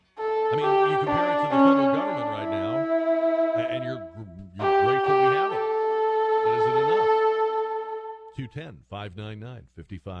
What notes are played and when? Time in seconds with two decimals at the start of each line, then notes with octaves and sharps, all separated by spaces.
0.18 A4
0.62 G4
1.06 D4
1.50 C#4
1.94 D4
2.39 E4
4.60 G4
5.04 G4
5.48 A4